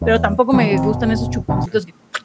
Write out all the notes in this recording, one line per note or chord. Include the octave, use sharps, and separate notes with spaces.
E2
D#3 E3 F#3 G3
A1 D#3 C4
F#1 B2
A1 B2 D3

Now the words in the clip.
Pero tampoco me gustan esos chuponcitos.